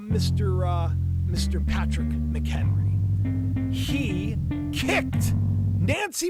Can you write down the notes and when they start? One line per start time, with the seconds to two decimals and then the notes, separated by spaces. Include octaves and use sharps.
0.10 F1 F2 C3 F3
1.36 D2 D3 G3
1.67 A3
1.99 A#3
2.62 A1 G2 D3
3.25 C4
3.56 C4
3.88 F1 D#2 D3 D4
4.09 D4
4.51 D4
4.83 C4
5.14 A1 G2 D3 A#3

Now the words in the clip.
Mr. Uh, Mr. Patrick McHenry. He kicked Nancy